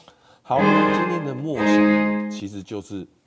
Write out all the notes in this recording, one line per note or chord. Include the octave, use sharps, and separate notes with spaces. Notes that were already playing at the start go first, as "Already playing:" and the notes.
D#3 G3 D4 G#4 C5
G#3 D#4 G#4 C5